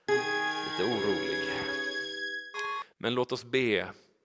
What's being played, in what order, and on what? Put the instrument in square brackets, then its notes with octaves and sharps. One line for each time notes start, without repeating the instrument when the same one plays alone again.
[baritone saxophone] D#3 [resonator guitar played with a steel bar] G#4 [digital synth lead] G#6
[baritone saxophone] C#3 [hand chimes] D#4 G4 B4
[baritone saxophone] G#4 [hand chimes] A5 C6 C#6